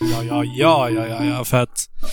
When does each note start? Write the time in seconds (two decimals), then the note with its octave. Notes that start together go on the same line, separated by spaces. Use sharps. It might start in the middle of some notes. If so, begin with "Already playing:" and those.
0.01 B2 E4
0.31 D4
0.61 E4
0.90 E4
1.20 D4